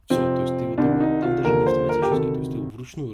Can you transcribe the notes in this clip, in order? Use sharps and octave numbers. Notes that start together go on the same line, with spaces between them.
F2 C3 F3 C4
C2 C3 D#3 D4
D#4
F4
D#2 D3 F3 A#4
C5
A#4
G4
D2 C3 D#3 A4